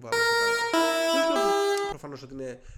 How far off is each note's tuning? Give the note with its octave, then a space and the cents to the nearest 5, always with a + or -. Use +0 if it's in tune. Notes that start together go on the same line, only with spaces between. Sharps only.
A#4 +0
E4 -5
G4 +40